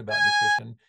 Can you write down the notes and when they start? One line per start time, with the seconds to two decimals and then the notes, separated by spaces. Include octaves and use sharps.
0.11 G#5